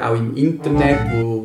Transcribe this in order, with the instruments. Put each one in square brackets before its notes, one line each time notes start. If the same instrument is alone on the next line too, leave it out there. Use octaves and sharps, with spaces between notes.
[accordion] D3 D#3
[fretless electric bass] C2 [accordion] F3 C4 D4
[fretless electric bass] B1 A2 [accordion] A4 F#5
[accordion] F5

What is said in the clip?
auch im Internet, wo,